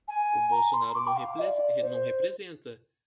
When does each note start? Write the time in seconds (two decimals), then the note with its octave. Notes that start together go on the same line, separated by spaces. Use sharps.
0.08 G#5
0.51 A#5
0.73 C6
0.95 D6
1.07 G5
1.16 F5
1.39 D#5
1.42 D5
1.82 C5